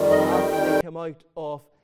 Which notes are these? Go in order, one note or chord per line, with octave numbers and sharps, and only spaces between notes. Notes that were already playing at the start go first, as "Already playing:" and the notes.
Already playing: F2 D#3 G3
D#5
G5
F2 D#3 G3 G5